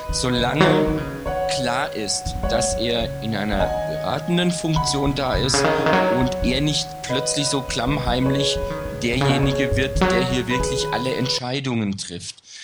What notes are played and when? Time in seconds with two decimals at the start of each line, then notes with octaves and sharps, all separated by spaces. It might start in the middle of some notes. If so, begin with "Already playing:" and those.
Already playing: B4 D#5
0.09 D#3
0.38 C#3
0.61 F#3
0.68 D#3
0.88 D#3
0.98 C#3
1.26 D#3 C#5 F#5
2.26 D#3
2.35 F#3
2.43 G#3 C#5 F#5
2.72 F#3
3.01 C#3
3.50 F#3 F#5
3.59 D#3 D#5 G#5
4.76 C#3 F#5 B5
5.06 B2
5.34 C#3
5.44 B2
5.54 C#3
5.64 D#3
5.78 C#3
5.86 D#3
5.93 F#3 C#5 F#5
6.21 F#3
6.42 F#3
6.52 D#3
7.09 B4 D#5
7.68 D#3
7.87 G#3
8.07 F#3
8.22 B4
8.26 C#3 G#4 C#5
8.55 D#3
8.62 F#3
8.70 D#3
8.85 C#3
9.13 B2
9.21 C#3
9.29 B2
9.43 B2 G#4 C#5
9.71 G#2
9.96 D#3
10.01 F#3
10.31 F#3
10.50 B4
10.59 D#3 G#4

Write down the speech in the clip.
Solange klar ist, dass er in einer beratenden Funktion da ist und er nicht plötzlich so klammheimlich derjenige wird, der hier wirklich alle Entscheidungen trifft.